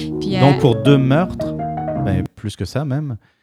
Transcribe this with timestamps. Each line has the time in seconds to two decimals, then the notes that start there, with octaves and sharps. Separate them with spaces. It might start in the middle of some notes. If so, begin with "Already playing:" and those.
Already playing: D#2 D#3
0.12 F#4
0.29 C2 C3 D#3 F#4
0.44 F#4
0.58 A4
0.71 C#5
0.84 C2 A#2 F3 D#5
1.39 D#2 D#3 D#5
1.59 F5
1.77 F#5
1.88 D#5
1.95 C#2 C3 D#3 F5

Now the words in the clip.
Puis, Donc, pour deux meurtres, ben, plus que ça même,